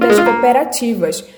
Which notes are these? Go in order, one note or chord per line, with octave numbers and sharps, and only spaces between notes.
F4
G#3
F4
A#3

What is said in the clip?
das cooperativas,